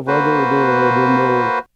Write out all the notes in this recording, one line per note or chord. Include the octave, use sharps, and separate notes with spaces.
A#3 F#4 B4 C5